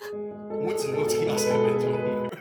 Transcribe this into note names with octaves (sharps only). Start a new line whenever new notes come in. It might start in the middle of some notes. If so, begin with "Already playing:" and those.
Already playing: G#4
G#3
G#3
G#3 A4
G#3 A4
G#4
B2 A4
B2 A4
G#3
B4
B2 A4
B2 G#4
G#3
B4
B2